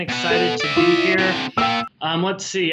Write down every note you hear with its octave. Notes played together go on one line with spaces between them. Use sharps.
B2 F#5
A4
D5 E5
E4 F4
D3 C4
A#3 F4 G5 E6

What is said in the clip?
Excited to be here. Um, let's see.